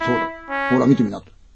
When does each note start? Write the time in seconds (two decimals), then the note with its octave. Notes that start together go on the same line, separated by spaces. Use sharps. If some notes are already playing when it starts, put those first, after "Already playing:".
Already playing: E4
0.49 C#4